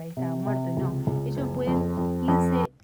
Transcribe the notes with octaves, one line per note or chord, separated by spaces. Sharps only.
C3
C3
C#2
C#2
F#1
F2
F2
F2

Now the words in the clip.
ahí estaba muerto y no. Ellos pueden irse